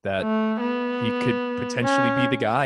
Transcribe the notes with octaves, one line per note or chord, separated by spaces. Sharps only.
A3
B3
C#4